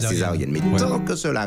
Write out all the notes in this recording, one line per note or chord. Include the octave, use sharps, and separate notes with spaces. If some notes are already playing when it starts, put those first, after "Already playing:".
D#3 E3 F#3 G4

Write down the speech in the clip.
la césarienne. Mais Ouais. tant que cela